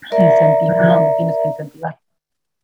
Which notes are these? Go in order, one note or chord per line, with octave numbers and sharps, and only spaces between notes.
A#4 D5 E5 A#5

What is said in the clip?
incentivando donde tienes que incentivar.